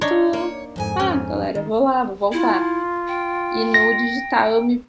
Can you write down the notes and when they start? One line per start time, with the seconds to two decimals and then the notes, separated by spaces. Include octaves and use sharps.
0.01 D4 D#4 C#5
0.33 A#3 C#5
0.76 F2 G#2 G#5
1.00 C#4
1.55 D#3
2.32 E4 F4
3.08 G5
3.74 A#6